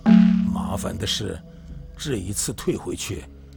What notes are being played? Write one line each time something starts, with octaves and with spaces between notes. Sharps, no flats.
F#3 A3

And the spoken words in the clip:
麻烦的是，这一次退回去